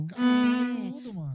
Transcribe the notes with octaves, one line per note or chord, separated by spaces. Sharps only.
B3